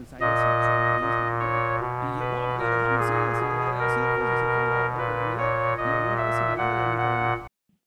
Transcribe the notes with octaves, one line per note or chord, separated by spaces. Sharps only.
A#2 D#5
A#2
C#5
B2
B4
A#2 A#4
G#4
B2
A#4
B2
A#2 B4
C#5
A#2 D#5
E5
A#2 F#5
F#5